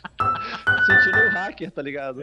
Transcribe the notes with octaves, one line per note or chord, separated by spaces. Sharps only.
E6
F#6
A6
A6